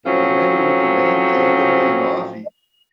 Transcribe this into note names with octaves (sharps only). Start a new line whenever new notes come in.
A2 F3 F#3 C4 C#4